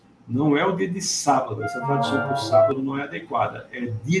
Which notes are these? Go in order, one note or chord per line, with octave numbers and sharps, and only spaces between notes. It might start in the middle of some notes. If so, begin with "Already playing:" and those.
F5
C#3 A#3
G#2 A4 C5 D5 G5 F6
C#3
A2
E5